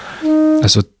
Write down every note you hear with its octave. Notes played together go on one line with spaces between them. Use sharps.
D#4